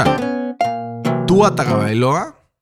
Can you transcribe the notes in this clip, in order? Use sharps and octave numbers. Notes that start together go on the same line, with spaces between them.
D3 F3 C4 D4 G4
B3 C#4
A#2 F5
C3 E3 F#3 A#3
D3 F#3 C4